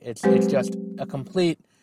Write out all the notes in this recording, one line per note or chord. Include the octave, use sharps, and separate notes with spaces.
F#3 G#3 C4 G4 B4 C5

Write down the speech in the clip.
It's it's just a complete